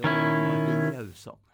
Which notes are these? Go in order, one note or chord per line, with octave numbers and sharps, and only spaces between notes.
D#3 C#4 E4